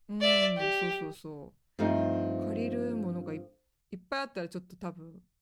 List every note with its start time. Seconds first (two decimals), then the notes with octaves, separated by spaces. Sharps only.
0.21 D5 E5
0.57 G4
1.79 G2 F3 A3 C4 D#4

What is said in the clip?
うん、そうそうそう。借りるものがいいっぱいあったらちょっと多分、